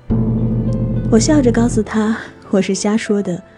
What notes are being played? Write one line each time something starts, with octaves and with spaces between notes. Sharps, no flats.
E1 A#2 A3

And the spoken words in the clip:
我笑着告诉他：“我是瞎说的，